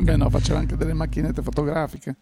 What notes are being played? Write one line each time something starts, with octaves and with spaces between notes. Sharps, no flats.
G#1 B2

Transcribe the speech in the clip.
Beh, no, faceva anche delle macchinette fotografiche.